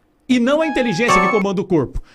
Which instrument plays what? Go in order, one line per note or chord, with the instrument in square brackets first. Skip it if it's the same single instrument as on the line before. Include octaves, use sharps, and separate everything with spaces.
[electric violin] G#5
[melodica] F#3 D5 [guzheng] C4 C#5 A5 [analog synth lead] C#6 [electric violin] C#7